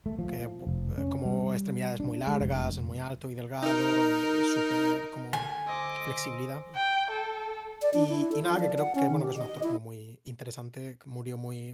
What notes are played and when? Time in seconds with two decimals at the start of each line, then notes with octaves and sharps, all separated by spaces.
0.06 A3
0.19 F3
0.67 F1
0.98 C#4
1.25 G3
2.00 D4
2.27 G#3
2.41 F1
3.63 D#4 A#4
5.33 D3 G#5
5.67 C5 D#5 C6 D6 E6
6.76 G5
7.11 A4
7.82 D5
7.94 D4
8.09 E4
8.32 A4
8.44 F3
8.60 D5
8.79 F#5
8.95 C#4
9.09 D#3
9.21 G4
9.37 D#5
9.63 E4